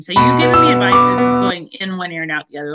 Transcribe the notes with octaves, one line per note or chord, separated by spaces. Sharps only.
B2 B5
B3
E6
B3
B3 D6
B3